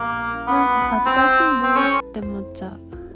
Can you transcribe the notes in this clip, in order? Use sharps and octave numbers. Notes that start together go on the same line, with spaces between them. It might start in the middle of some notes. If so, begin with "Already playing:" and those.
Already playing: A#3
B3
C4
C4
C#4